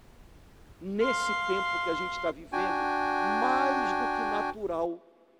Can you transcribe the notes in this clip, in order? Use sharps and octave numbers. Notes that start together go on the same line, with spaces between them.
F5 C6
D4 F#4 G5 G#5